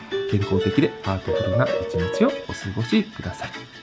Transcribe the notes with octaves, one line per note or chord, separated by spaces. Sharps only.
G4
A4
A#4
C#5
C#5
D5
C#5
A#4
A#4
C#5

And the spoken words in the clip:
健康的でハートフルな一日をお過ごしください。